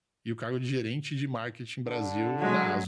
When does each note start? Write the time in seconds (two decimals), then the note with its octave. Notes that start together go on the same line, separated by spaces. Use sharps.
1.88 D3
2.39 F#3 G#3